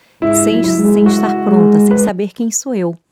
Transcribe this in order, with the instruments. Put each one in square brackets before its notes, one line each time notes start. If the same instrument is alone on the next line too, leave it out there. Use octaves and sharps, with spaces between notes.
[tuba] G#2 [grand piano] E4
[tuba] F#3
[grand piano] E4
[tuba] G#3
[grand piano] F#4
[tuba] G#3
[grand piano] B4